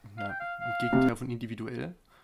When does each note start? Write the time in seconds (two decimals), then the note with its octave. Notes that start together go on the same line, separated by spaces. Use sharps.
0.18 F5
0.29 G5
0.40 F5
0.61 F5
0.93 C3